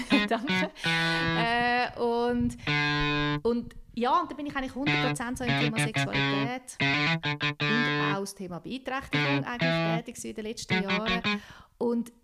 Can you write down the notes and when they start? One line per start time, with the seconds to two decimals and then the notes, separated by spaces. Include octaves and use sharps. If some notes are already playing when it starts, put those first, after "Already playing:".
0.12 G#3
0.49 F#3
0.86 E3
2.68 D3
4.88 D3
5.48 C#3
5.61 D3
5.78 D3
5.96 C#3
6.15 C#3
6.82 C#3
6.94 D3
7.07 E3
7.25 D3
7.42 D3
7.61 D3
9.14 D3
9.25 C#3
9.61 E3
10.72 F#3
10.90 F#3
11.08 F#3
11.26 G#3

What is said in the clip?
danke. Äh, und, und ja, und da bin ich eigentlich 100% so im Thema Sexualität und auch das Thema Beeinträchtigung eigentlich tätig in den letzten Jahren. Und